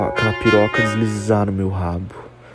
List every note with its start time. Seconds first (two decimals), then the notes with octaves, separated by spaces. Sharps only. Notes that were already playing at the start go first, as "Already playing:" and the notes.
Already playing: F#4 C#5 G#5
0.16 F4
0.45 F4
0.74 D#4 F#4 C#5 G#5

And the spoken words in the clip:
aquela piroca deslizar no meu rabo.